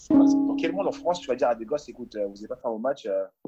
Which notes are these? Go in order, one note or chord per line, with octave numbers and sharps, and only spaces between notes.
C#4 D#4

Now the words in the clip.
Dans quel monde en France tu vas dire à des gosses, écoute, euh, vous n'avez pas fait au match, euh,